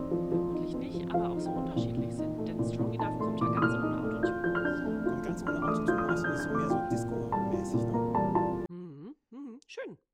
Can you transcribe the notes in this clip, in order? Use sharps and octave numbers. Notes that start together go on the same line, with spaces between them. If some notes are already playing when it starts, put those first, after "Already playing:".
Already playing: C4 D#4 D5
F3
F3
D#4
C4
F3
F3 F5
D#4
G5
C4
A#2
A#2
D#4
A3
A#2
A#2
D#4 A5
A3 C6
A#2 D6
D#6
A#2 F6
D#4
A3
F4 G6
F3 G6
F6
D4 G6
A3
F4
F3
D4 F6
D6
A3 D#6
F4 G6
D#6
F3 F6
D4 G6
G6
A3 D6
F4 G5
A#2
A#3
G3 A5
F4
A#2
A#3 A#5
G3 A5
F4 A5